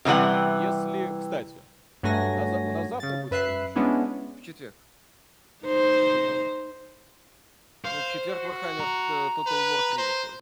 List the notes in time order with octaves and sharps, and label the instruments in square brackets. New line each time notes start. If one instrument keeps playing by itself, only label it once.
[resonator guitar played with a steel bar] F#2 C3 E3 G3 F#5
[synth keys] G2 F#3 A3 F#4 G#5 A#6
C#3 A6
F#2 B4 E5 F#6 C7
G#3 B3 C#4 D4 E4
[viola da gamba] D#4 C5
[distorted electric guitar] C5 [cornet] F5
[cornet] F#4
[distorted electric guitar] A#5
[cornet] B4
C5